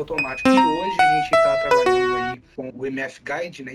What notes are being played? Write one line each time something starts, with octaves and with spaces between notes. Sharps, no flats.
D#7
C4
A#5
F#5
E5
B4
F#4